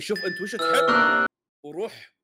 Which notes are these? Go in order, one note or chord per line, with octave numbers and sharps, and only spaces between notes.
A6
E3 E6 F6
C3 A#3 D4 C#6 E6 F#6